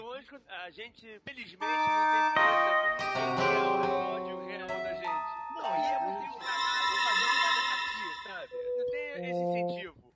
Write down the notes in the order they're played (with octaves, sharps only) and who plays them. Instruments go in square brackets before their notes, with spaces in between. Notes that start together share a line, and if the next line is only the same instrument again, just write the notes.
[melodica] D#4 A5 D6
[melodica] F4 G5 C#6 [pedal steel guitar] D#5
[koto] G4 D#5
C3 F#4 A#5
F#3 G#3 C4 G4
F#3
E5
[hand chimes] A5 A#5 D#6
E5 G5 A5 A#5
[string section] B5 C6 E6 A6 A#6
[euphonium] B4
F3